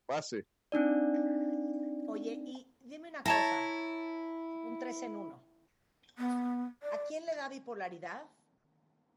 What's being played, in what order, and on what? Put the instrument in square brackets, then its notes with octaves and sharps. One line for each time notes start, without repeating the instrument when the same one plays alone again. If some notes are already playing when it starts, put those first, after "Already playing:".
[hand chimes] C4 D4 D#4 D5
[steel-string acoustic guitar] E4 [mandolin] C#5 A5 A#5
[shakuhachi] B3
D5